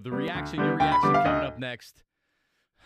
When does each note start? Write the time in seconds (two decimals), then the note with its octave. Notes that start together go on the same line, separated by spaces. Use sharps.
0.12 G3 B3
0.35 D2
0.58 D3 G3 B3
0.80 D2 G5
0.92 B5
1.03 D3 G3 B3 D6
1.14 F5
1.25 D2 D#5